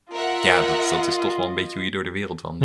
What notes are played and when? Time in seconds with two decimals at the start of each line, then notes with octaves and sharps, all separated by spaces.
0.13 F4 A#4 D#5 E5 F#5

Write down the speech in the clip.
ja, dat, dat is toch wel een beetje hoe je door de wereld wandelt.